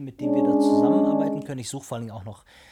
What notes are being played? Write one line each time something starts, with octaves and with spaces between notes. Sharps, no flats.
G#3 C#4 D4